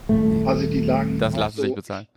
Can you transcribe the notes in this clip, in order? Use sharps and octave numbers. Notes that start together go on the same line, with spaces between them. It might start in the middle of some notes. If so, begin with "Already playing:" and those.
D#1 A2 A3